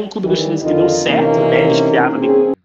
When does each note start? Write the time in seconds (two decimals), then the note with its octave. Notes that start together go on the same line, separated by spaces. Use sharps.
0.23 D#2 E3 G3
0.62 F2 D3 D#3 D#4 F4 D#5
1.08 C3 E3 A#3 C4 C#4 D#4
2.18 C4 C#4 G#4